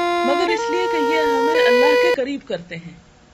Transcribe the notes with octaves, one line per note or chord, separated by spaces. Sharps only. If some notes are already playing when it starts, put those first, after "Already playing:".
Already playing: F4
A4
A#4
B4